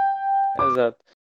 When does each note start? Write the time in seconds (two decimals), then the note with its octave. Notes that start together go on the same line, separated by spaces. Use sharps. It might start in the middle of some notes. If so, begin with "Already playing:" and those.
Already playing: G5
0.59 D6